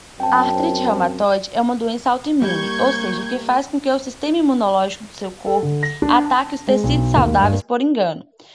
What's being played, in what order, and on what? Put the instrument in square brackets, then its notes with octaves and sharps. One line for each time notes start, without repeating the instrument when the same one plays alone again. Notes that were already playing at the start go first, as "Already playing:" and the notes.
[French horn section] F#2 C4 [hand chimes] G5 A5
[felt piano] G3 [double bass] A#3 [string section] C#6 G6 G#6
[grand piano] A4
D3
A#6
D4
A5
G#3
B1
D#2
G2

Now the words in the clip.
A artrite reumatoide é uma doença autoimune, ou seja, que faz com que o sistema imunológico do seu corpo ataque os tecidos saudáveis por engano.